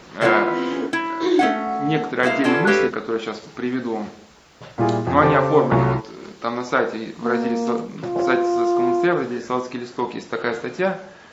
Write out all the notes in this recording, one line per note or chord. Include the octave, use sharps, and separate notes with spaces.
E3 F#3 A3 B3 E4 F4
E4
A3 C#4 F#5
G#3 A#3 E4 F5
B3 C#4 D4 F4 A4
G4 A4 B4 C#5 F5
A#2 G3 E4 F4 G#4
F2 G#3
C#3 G4 A4 C5 A5 D6
C2 F#3 F4 F5 A#5 C#6
A#3
F4